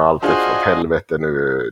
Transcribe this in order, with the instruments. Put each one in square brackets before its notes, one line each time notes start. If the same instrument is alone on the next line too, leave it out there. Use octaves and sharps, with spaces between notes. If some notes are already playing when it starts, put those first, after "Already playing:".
[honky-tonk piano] D4 F4 G#4 [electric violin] F#4 C5 [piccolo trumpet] D#5 [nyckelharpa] F#5 G#5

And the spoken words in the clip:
Allt är åt helvete nu.